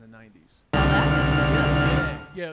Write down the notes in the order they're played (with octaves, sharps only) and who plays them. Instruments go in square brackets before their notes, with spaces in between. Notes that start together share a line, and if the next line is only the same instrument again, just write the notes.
[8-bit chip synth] C2 D3 F6